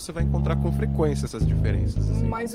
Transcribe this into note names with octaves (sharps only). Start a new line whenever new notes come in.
C#2
G#1 D#2
G#1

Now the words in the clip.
você vai encontrar com frequência essas diferenças. assim. Mas